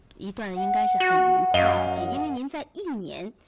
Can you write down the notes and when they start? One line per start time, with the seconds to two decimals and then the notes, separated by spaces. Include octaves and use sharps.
0.56 F#5
1.00 F#4
1.54 F#2 D#5 F5 G7